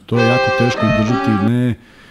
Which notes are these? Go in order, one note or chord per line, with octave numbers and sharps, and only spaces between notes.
G4 C5
A3 D#5
C#4 G4